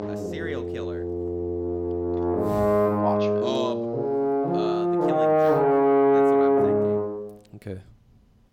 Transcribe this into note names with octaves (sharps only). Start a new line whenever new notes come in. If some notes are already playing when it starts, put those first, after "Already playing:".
Already playing: G#2
F2
G#2
G#2
A#2
C#3
F3
D#3
C#3
G#2